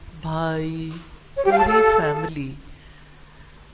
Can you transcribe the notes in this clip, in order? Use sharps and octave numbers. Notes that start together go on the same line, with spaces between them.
C#5
G4
F5
A5
A4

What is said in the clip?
بھائی، پوری فیملی